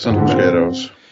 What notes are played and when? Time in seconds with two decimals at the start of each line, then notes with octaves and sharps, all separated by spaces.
0.10 G#2
0.18 D3
0.26 A#2
0.33 C4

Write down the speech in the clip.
sådan husker jeg det også.